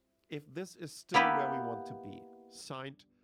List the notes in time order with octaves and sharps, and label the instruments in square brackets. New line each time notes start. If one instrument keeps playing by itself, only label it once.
[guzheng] A#3 B3 E4 G4 B4